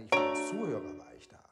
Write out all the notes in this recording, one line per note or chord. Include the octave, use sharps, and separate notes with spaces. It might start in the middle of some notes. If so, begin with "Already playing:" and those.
A3 D4 F#4 C#5 A#5 D7